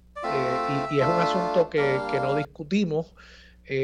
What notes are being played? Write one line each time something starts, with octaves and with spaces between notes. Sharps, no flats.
D5
A3 C4 F4 E5
A3 D4 F4
G3 A#3 D4 F5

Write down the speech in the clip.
Y, es un asunto que, que no discutimos